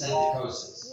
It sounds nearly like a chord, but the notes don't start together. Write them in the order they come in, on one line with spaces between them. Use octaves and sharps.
G#4 D#5 A#5 G5